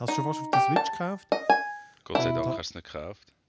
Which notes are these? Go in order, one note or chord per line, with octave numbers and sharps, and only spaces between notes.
D#4
G4
A5
D#5
G#5
E4